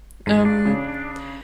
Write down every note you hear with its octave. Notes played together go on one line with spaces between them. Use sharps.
G#2 G#3
G2 D4
C#3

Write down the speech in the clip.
Ähm,